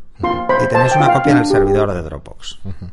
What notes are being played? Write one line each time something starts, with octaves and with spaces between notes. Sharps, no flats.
F4 C6
C5 B5
C5 A5
G5
F4
F5
D4
G4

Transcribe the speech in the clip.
y tenéis una copia en el servidor de Dropbox.